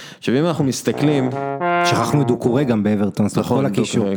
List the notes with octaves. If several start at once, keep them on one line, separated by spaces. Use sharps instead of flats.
B1
C#3
F3
A#2
D#2